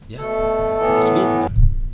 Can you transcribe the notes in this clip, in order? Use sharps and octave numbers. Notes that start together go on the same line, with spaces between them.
B2 A3 A4
A2 E3 B3